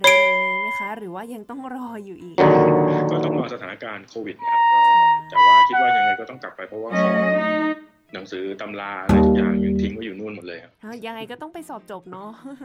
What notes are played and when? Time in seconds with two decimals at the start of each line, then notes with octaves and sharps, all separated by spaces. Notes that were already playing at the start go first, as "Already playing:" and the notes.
0.04 C#5 B5 C7 D7 G7
2.38 A#1 D#2 D3 D#3 F#3
4.41 A#5
5.36 B5
5.74 F#5
6.90 F#3 A3 C#4 D#5
7.34 D#4
9.09 D#2 G3